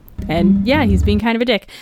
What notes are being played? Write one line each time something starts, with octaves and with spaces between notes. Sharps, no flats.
G#3
G3
A3
F#2
D2
G#3